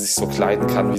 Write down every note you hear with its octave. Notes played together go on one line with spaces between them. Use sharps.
C#2
G#3
B2